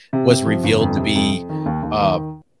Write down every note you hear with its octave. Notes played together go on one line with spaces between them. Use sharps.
C3
C3
F3
G1
F2
C3
F2
F2
D#3
D#2
D#2
D#3